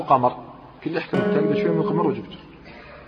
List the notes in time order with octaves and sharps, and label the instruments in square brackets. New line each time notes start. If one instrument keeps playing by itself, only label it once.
[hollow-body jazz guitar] F#3 G#3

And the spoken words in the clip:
قمر. كل يحكم التاقدة شوية من القمر وجبته.